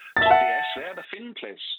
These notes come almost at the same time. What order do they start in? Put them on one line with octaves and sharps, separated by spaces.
A6 E5 A5 F#5